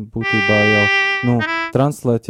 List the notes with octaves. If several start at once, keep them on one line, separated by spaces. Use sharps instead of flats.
G4
D#4
E4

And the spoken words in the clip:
būtībā jau, nu, translēt